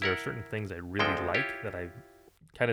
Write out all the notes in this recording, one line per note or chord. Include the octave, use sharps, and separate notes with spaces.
E4 A#4 F#5
D2 F3 G#3 C4 A4 G5
E4 F4 G4 C#5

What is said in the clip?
there are certain things I really like that I kind